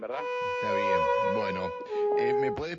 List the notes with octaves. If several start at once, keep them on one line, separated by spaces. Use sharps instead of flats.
B4
C#5
G#4